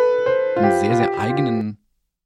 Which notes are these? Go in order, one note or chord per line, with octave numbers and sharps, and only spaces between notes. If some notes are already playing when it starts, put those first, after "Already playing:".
Already playing: A4 B4
C5
F4
G4
F4
G4
G4
F4
G4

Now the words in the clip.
einen sehr, sehr eigenen